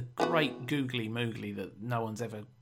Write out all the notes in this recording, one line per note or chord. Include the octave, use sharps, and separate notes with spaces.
E3 B3 F#4